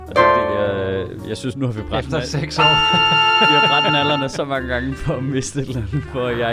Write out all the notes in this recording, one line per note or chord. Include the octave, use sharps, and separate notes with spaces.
A3 F4 C5 D5
A4 F6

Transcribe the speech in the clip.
Og det er Ja. fordi, jeg, jeg synes, nu har vi brændt Efter seks år. vi har brændt nallerne så mange gange for at miste et eller andet, hvor jeg